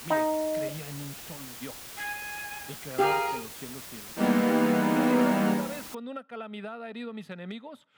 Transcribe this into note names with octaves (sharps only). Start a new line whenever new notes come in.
D#4
G#5
G4 G#4 A#4 F5
E3 G3 G#3 A#3 B3 D#4